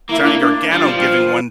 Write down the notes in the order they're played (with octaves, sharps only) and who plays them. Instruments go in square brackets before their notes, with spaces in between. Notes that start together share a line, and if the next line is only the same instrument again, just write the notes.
[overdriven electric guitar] A#3 [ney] E4
[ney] D4
[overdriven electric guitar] A#3
[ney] D4
[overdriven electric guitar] G3 [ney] F4
[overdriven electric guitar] F3